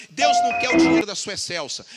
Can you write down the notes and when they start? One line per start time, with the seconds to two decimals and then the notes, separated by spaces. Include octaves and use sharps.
0.21 F5
0.51 D#7
0.70 E2 E4 C7